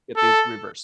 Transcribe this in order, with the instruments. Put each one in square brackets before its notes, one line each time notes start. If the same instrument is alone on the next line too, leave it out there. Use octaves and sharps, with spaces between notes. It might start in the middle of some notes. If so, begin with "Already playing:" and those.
[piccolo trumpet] A4